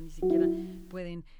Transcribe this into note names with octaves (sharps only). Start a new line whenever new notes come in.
F#3 F#4
E4